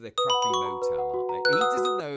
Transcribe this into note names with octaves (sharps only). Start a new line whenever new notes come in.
B4 D#6
B5
F#5
B5
F#4 C#6
A#5
B4
F#5
F#4
A#5
B4 F#6
E6
F#5 D#6
F#4
D#6